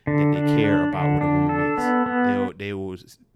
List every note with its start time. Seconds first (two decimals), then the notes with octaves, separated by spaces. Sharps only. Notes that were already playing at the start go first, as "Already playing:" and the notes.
0.07 D3
0.36 D4
0.64 D4
0.93 D3
1.21 D4
1.49 A4
1.78 B3
2.06 B3